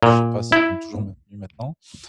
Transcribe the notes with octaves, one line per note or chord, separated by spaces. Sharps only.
A#2
E4